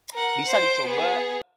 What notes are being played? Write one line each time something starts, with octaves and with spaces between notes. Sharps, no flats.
A#4 F#5
C5 D7
B3 G#4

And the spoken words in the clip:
Bisa dicoba